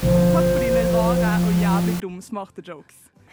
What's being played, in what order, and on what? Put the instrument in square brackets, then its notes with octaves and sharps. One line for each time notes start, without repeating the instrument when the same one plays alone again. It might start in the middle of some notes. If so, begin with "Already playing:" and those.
[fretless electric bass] A1 B2 D3 [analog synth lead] F3 [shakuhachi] C5